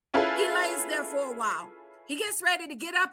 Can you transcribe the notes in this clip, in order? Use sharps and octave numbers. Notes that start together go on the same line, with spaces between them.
C#4 E4 F4 G#4 A4 B4